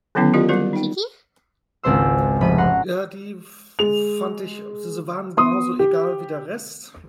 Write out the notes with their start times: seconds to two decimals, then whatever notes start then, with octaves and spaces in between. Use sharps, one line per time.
0.15 D3 D#3 F#3 B3 C#4 E4
0.34 F4 G4 A#4 D5 D#5 F5
0.49 G3 A#3 F#4 A#4 C5
0.73 D#4 G5
1.83 G#1 C#2 C4 C5 C6 E6
2.41 F1 B5 D#7
2.58 F#5 A#5 C6 C#6
3.79 G#3 F7
5.37 B3 C6 D#6
5.79 G4